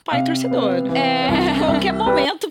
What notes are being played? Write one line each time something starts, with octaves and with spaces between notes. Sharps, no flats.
C3 F5
B3
E3
C2
C2 E5
G3 B4